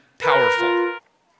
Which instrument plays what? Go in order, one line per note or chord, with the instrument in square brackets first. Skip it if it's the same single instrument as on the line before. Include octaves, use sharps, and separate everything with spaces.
[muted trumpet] A#4 [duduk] B4
[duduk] F4